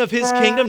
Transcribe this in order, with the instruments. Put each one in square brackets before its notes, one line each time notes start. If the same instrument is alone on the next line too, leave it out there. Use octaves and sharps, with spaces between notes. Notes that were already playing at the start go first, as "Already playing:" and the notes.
[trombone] B3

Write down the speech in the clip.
of his kingdom,